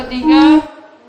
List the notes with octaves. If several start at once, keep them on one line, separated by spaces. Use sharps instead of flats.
D#4